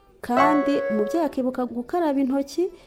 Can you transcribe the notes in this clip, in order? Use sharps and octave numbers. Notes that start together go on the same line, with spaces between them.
C#5 E5 F#5 C#6